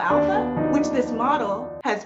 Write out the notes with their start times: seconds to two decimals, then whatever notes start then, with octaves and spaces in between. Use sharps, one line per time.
0.10 D#2 D4
0.34 B3
0.56 F3 D#4